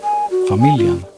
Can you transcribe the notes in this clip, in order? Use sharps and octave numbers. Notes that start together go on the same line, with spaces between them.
G#5
F#4
G#5
F4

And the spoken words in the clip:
familjen.